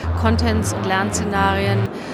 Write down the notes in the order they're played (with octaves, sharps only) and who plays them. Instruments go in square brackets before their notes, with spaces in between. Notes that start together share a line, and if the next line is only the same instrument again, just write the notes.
[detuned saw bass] E2
F2
F2
E2
F2
G#2
A2
A2
G#2
F2
F2
F2
A2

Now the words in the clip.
Contents und Lernszenarien